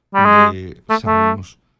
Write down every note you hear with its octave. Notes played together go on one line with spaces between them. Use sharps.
G3
G#3
A3
A3